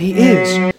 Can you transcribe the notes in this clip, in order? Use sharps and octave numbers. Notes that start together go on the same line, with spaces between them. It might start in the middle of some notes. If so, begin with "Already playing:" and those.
F#3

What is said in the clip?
he is,